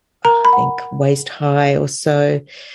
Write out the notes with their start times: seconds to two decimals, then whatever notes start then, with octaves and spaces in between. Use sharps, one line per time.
0.25 A#4 A#5
0.45 B5
0.53 F#5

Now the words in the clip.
I think waist high or so